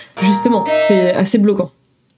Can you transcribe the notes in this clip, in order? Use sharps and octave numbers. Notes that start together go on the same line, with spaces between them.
A#2 A#3 A#4
D#4 E5